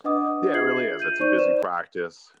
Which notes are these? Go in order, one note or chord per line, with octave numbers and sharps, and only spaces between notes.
D4 B4 D#5 F#5 D6 D#6
F4 G#4 E5 G#6 C7 F#7
G6 D#7
D#4 C5 D5 C#6 G6 D#7
B4 C5 D5 E7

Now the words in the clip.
Yeah, it really is. It's a busy practice.